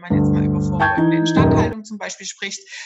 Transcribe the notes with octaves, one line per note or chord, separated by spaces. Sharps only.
D2 G2
G5 A5 C#6 G6 G#6
E3 D#4
D#1 F#2 D#4